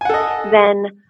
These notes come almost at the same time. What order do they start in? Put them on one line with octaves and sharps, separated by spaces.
G#5 F#5 A4 D#5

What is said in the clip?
Then